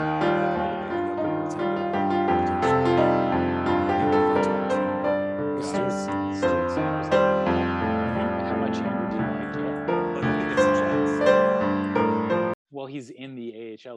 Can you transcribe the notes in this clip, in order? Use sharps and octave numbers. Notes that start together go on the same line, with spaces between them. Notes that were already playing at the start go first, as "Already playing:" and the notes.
Already playing: D#2 D#3
G3 F4
D#2
G2 F4
D#4
D#3 F4
G3 F4
F4
G2 G4
F4
F2 G4
C3 A4
F4
G3 D#4
F2
G2 F4
G4
D3
A4
G3 A#4
G2 C5
G2 D5
D3
G3
G2
F2 C5
D#3
G3 C5
F2
A2
G3
A2
G3
D2
D3
F3 A#4
D2
G2 C5
D3
D5
G3 C5
G2
A2 A#4
F3 C5